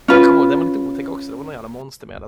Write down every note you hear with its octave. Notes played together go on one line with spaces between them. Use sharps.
C#4 F4 B4